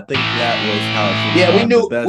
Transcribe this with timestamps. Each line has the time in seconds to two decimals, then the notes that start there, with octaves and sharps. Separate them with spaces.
0.15 A2 E3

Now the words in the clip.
think that was how it should have yeah, we knew best-